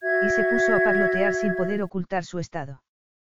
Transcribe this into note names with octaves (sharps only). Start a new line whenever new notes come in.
F#4 E5 G#6